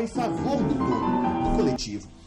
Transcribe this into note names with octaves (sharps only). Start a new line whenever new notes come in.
C#3 E3
D#2
C#3 F#3 A3 C4
C2 C6
B5
B2 F#3 A5
A5
E2 G5
B2 G#3